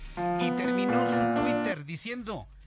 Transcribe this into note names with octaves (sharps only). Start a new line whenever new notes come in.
F3
B3
B3
A#2
A#2
D4